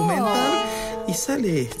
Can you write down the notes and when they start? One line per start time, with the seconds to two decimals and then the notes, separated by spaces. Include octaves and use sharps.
0.25 A3 G#4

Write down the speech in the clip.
argumental y sale esto.